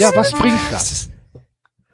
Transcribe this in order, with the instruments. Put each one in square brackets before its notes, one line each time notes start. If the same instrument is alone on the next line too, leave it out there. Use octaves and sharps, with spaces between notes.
[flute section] B4
C5
C#5
D4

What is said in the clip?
Ja, was bringt das?